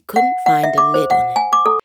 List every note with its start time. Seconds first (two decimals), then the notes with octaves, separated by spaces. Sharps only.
0.16 F#5
0.46 F#5
0.63 E5
0.78 D6
0.94 C5
1.11 F#5
1.36 G#5
1.53 D6
1.66 A4